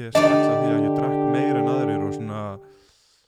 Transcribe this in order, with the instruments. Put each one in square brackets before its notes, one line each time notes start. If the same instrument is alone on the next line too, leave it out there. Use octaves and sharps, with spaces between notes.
[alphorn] D3 [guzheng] D4 D#4 D5 [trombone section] G4 [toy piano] D#5